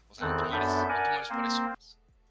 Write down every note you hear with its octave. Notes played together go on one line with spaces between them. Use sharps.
E2 D#3 C4 A4 F#6
F#2 B3 D4 A4 E5 G6
A#4 D5 F#5 G#5
A#3 C4 C5